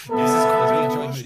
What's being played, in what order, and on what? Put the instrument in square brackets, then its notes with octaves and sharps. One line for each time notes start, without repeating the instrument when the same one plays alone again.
[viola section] B3 E5 [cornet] A4